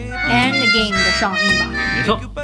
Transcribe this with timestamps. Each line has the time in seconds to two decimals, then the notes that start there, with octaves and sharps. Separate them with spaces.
0.10 C4 F4 F#5
0.51 F5
0.92 A#3 D#4 G4 E5
1.32 D#5
1.74 C4 D#4 G4 D5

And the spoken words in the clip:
End Game 的上映吧。没错，